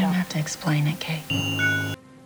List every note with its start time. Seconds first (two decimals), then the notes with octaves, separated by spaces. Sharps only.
1.30 G#2 D#3 C#4 F7 F#7
1.59 F#6 C#7